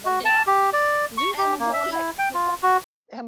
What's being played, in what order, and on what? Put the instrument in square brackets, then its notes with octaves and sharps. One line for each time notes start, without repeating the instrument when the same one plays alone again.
[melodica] F#4
A5
G4
D5
C#6
G4
A#3
E5
E4
G5
F4
F#4